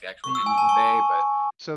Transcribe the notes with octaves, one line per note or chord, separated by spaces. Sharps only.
C#6
E6
G#5
A5
C#6